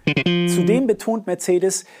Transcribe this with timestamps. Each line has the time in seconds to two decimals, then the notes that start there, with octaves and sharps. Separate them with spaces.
0.07 D3
0.16 C3
0.26 F3